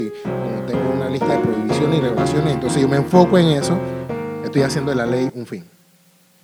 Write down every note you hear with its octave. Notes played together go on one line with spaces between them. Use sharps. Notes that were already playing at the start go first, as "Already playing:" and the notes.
Already playing: G#4
C2 C3 F#3 C4
F#2 C#3 G#3 C4
G#2 F#3 A#3 A#4
F4
F#4
F#4
F2 C#3 F3 A#3 G#4
F#4
D#2 C#3 F#3 F4
F2 D#3 A#3
D#2 C#3 F3 A#3 C5
F2 C3 F#3 C4
G#2 D#3 A#3 A#4
D#2 C#3 F#3 A#3
C3 F3 F#4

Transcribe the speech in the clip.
Y bueno, tengo una lista de prohibiciones y regulaciones, entonces yo me enfoco en eso, estoy haciendo de la ley un fin.